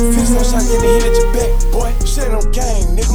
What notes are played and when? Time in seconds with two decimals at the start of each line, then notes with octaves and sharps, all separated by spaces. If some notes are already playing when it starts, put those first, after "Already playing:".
Already playing: A#3
0.26 B3
0.70 A#4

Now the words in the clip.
Fist on shot getting hit at your back, boy. Shit no gang, nigga.